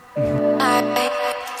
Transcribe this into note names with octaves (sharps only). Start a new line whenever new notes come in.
B2 A3 D4 D5
D5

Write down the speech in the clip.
Mhm.